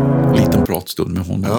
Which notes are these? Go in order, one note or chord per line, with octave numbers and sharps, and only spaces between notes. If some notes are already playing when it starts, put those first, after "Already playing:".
Already playing: E2 C#3
C3 C4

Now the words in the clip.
liten pratstund med honom Ja.